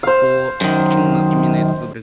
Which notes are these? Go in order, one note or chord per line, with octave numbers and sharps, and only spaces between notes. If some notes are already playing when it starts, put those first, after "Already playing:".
C5 F5
F#2 D#3